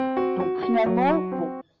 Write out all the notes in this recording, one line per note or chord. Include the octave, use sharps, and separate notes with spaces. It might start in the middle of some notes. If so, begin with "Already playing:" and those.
Already playing: C4
F#4
F#4
F#4
F#3
F#4
C4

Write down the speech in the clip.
Donc finalement, bon,